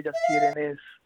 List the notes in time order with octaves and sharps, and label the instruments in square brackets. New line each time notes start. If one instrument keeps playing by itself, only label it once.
[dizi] E5
F5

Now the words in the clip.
ellas quieren es